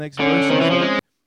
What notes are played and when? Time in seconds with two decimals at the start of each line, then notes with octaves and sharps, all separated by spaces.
0.19 D3 C#4
0.50 D#3 C4
0.61 E3
0.70 F3
0.81 G#3